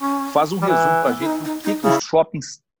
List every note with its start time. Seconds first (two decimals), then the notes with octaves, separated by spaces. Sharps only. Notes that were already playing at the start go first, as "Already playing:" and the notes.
Already playing: C#4
0.62 G3
0.68 E3
1.07 B3
1.19 E4
1.26 D#4
1.45 D#4
1.64 D#4
1.84 C#3 E4